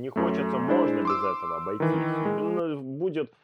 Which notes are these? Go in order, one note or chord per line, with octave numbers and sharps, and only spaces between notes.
F#2 A3
G#3 D4 E4 C5
C6 D6 E6
D#3 E3
G#3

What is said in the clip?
не хочется, можно без этого обойтись. Будет